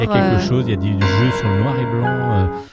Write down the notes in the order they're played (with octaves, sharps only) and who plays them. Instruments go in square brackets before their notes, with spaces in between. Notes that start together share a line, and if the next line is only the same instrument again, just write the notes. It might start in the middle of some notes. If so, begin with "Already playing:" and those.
[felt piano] F#1 F3 [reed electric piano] G3
[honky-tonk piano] G#1 [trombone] A#4
[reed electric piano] F#3 G#5 F#6 [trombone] G#4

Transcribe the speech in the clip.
il y a quelque chose, il y a des jeux sur le noir et blanc. euh,